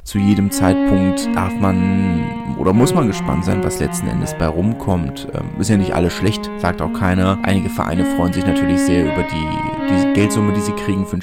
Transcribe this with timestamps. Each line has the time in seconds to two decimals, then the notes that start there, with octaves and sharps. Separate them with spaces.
0.12 C4
0.49 C#4
1.23 A#3
2.73 F#3
3.10 F3
3.47 F#3
3.84 F3
4.22 D#3
4.59 C#3
5.33 D#3
5.71 F#3
6.08 G#3
6.82 A#3
7.93 C#4
8.31 C#4
9.05 D#4
9.80 C#4
10.17 G#3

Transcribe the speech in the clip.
Zu jedem Zeitpunkt darf man oder muss man gespannt sein, was letzten Endes bei rumkommt. Ähm, ist ja nicht alles schlecht, sagt auch keiner. Einige Vereine freuen sich natürlich sehr über die, diese Geldsumme, die sie kriegen für einen